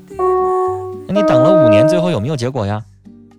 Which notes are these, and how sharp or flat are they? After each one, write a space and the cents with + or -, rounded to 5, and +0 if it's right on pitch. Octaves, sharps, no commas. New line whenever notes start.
F#4 +0
D#4 +10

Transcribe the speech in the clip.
那你等了五年，最后有没有结果呀？